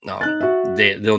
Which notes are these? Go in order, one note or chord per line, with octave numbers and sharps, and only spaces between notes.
D#4 F#6 A6
F#4 E5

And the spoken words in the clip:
um, they they'll